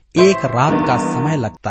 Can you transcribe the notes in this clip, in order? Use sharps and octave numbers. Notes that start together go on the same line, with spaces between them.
A1 C5 E5
E2 G2 D3 A#3 B3 D#4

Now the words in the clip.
एक रात का समय लगता